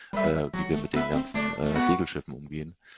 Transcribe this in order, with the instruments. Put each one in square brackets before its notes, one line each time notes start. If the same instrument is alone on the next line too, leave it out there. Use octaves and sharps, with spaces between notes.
[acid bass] G3 [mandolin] B4 E5
[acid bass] F#3 [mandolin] F#4
[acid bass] A3
[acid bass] B3 [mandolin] B4 E5
[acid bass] C4
[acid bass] A3 [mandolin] D4
[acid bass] A3
[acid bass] B3 [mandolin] F#4 B4 F#5